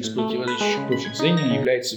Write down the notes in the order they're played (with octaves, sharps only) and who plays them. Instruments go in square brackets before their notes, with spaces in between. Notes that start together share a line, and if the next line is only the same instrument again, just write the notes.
[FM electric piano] A2
A3
A3
B4
G#3
C#3
B5
G#6
D#4
A#6
C#3